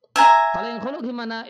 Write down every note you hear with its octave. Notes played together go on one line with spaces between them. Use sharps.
E5 G#5 A#5